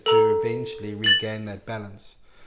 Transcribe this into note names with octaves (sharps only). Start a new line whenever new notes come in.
A4 A#5
A6 F#7